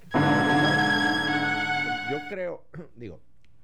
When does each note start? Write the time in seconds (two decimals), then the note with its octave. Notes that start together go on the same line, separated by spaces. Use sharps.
0.14 B1 G#2 D3 G#6
1.30 F#5